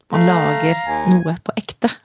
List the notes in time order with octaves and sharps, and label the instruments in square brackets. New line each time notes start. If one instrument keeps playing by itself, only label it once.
[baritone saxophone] A3 [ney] F5 [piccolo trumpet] A#5
[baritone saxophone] D#2 [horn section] G#5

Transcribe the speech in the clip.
man lager noe på ekte.